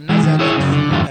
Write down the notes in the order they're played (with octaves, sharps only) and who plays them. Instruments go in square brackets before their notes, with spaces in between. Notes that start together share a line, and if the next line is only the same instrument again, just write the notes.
[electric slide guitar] E3 G#3
D#3
E4 G#4 C#5
F#2 C#3
D3
E2 G2 A3 F4